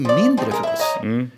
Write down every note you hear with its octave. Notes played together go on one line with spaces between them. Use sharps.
F3 D5
F3 G3 C4 D#4
G#3 A#4
E4 E5
C#5 D#5 A#5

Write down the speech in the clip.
mindre för oss. Mm.